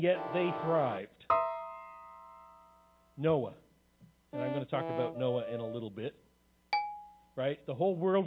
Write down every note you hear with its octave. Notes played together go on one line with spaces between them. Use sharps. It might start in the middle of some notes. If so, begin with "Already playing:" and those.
D#3 F3 D4 E4 G4 A4
E5 A#5 C6 D#6
D4
E3
D5
G#5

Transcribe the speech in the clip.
yet they thrived. Noah. And I'm going to talk about Noah in a little bit right? The whole world